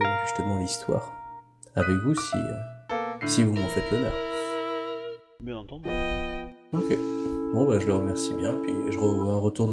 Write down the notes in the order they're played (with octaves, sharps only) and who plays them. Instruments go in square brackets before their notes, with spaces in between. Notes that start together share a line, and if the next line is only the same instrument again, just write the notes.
[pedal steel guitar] A#4 F5
[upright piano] D#6 F#6 B6 D#7
D6
E5
A#3 B3 A4
A2 D3 C7
[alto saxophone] E4 [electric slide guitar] A#4
[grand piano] F3 B3 [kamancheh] D#5 G5
[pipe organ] C#4 E4 A4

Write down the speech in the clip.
justement l'histoire avec vous, si si vous m'en faites l'honneur. Bien entendu. Ok. Bon bah je le remercie bien, puis je re- retourne